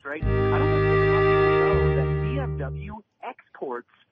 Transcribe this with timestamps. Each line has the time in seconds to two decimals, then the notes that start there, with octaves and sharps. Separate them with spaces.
0.22 G#1 D#3 G4 A#4
1.73 D2